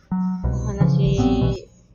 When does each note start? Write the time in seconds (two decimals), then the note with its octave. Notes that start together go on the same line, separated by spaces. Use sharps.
0.12 F#3
0.44 C2 B2
0.80 C#3 E3 F3
1.17 G#1 A2 B3 C4
1.41 B1 B2 E3